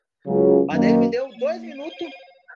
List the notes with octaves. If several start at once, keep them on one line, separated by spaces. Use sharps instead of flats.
C#2 C#3 F#3
F#2 D#3 A#3